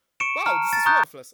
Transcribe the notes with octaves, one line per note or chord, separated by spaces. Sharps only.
C#6 C#7 D7 E7
A5 A#5 F6
A6
A#5 C#6 D#6 F#6 G6